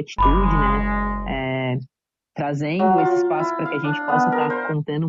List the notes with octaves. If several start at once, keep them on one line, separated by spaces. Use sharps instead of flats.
F#1 G#3 B5 D6
F#3
F4
E4
F5
D4
B3
A#4
C5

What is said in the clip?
atitude, né, é, trazendo esse espaço para que a gente possa estar tá contando